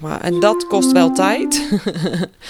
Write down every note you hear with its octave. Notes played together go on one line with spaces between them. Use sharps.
F4
C4
D4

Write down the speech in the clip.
maar. En dat kost wel tijd.